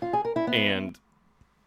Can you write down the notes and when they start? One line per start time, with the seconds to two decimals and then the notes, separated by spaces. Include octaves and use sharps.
0.02 F4
0.13 G#4
0.25 A#4
0.36 E4
0.47 B3